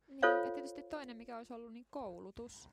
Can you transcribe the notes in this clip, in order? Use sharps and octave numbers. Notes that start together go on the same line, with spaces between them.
F4 A4 C5 C#5 F5